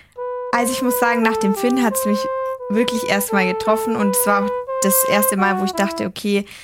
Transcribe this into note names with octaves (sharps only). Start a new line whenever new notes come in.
B4
C5
B4
A4
G4
C5
B4
A4
A4
B4
C5
F#4
E4